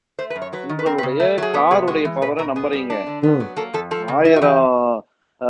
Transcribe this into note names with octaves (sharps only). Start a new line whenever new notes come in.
A3 C5
B4
F#2
C#5
F#3 B4
D#3
B4
C4 A#4
B4
C#3
A3
F#3 G#4
B3 A4
C3 G#4
G#3 F#4
E3
B2 B4
B2 A#4
B3 G#4
G3
D4
D3
B3
F#3
A#3 A4
F2 A4
F3 A4
C#3
E4
F#4
E3 G4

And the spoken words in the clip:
உங்களுடைய காருடைய பவரை நம்புறீங்க. ஆயிரம்